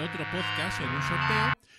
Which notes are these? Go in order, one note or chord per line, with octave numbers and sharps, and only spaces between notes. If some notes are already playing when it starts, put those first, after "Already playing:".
Already playing: G#2 E3
A#5 C6
E2 C#3 E3
A5 B5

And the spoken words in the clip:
otro podcast en un sorteo